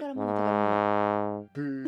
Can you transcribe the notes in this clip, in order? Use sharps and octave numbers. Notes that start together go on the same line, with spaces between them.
G#2